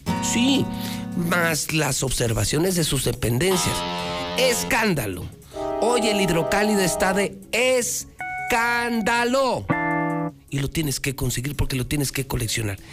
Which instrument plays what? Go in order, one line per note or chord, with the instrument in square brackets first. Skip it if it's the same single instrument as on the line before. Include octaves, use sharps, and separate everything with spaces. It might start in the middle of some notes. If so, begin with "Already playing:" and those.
[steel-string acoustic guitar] A2 F#3 B3 A#5
[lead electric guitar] F2
[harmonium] D#4 G4 G#4 D#5 E5
[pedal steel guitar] F#5
E3 D4 E4 F5 A5